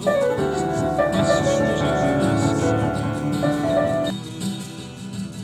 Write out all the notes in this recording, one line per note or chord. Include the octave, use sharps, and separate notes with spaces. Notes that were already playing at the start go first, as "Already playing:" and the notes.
D5
C#5
B4
A4
D2 G4
F#4
E3
E4
D2
F#4
E3 D5
D2 E5
D5
D2
C#5
D2 A4
D2
F#4
C#3
E3 F#4
D2 A4
D2 B4
D2
D2
D3
D3 D5
D2 E5
D5
D2 E5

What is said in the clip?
The questions you ask are refused.